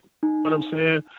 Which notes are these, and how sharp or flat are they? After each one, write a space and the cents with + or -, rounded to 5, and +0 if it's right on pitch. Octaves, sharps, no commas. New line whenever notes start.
D#4 -10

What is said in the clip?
You know what I'm saying?